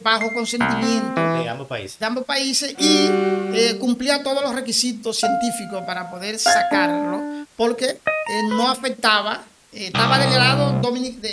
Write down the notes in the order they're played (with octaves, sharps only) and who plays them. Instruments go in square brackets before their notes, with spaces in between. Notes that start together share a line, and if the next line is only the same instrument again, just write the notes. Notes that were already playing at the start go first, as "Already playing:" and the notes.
[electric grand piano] C7
C2
C4
E3
[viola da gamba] G3 [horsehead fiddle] F#4
[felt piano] F5
F5 G#6 A6
D4
[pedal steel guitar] D#5
A#5
B4
[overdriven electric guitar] C2